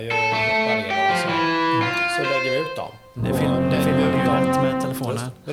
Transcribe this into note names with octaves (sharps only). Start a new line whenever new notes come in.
A4
A3
G4
F3
E3
F4
C5
F#1 C4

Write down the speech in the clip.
ju varje dag så, Mm. så lägger vi ut dem. Det, film, det filmar ni ju dem- lätt med telefonen. Då